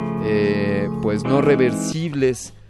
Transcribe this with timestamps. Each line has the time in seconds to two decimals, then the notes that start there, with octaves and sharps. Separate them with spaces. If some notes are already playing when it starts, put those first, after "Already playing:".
Already playing: C#3 F3 A3
1.25 E3 G#3 C4 D#4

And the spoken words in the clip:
eh, pues no reversibles.